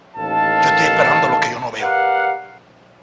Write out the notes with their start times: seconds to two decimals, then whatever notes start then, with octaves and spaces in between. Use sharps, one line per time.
0.16 A1 D#2 D#3 A4 F5 A5
1.80 G4 A#4 B4 D5 F5 F#5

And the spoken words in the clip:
Yo estoy esperando lo que yo no veo.